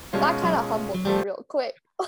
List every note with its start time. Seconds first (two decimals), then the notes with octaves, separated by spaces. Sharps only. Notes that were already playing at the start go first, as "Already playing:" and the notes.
0.13 B2 G3 G#3 C#4 F4
0.44 F#3
0.94 F#3
1.05 C3 F3 G3 A3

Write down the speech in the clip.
that kind of humbled me real quick